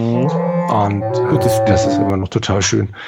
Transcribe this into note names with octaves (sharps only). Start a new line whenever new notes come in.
F3
E3
F3
A2
B2
A2
G2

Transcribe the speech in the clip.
Mhm. Und äh, das ist immer noch total schön.